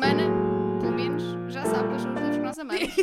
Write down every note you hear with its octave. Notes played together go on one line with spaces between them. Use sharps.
A2 F#3 G#3 A#3 G#4
A#2 F3 A#3
A#2 G3 A3 A#3 A4
A#3 A#4
D4 D5